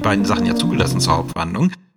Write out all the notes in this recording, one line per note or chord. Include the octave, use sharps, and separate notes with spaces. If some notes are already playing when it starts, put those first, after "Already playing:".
D4
A#3
A#3
D4
C3
F3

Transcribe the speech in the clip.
beiden Sachen ja zugelassen zur Hauptverhandlung.